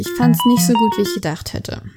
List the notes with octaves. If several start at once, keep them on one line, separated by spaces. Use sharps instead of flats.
F4
E3
B5
F3
A#5
F#4
F4